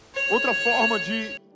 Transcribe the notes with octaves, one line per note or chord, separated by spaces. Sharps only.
C#5